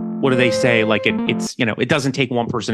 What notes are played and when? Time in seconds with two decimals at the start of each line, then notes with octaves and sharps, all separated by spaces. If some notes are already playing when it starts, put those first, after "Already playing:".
Already playing: F3 A3
0.30 C5
1.10 A3
1.18 A#3
1.27 F3 A3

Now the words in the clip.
what do they say? Like it, it's you know, it doesn't take one person.